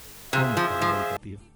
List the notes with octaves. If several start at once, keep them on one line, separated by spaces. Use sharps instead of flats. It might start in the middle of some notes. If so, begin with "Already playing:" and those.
C3 F4 G#4 C5 E5
F3
F3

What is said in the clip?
somos calidad educativa.